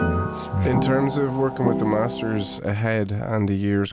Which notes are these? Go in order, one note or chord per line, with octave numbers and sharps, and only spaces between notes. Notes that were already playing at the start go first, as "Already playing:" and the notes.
Already playing: E2 D#3 F#3 A3 D#6 F#6
C2 C3 D#3
C2 C3 E3 G3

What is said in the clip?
You know, it's really, In terms of working with the masters ahead and the years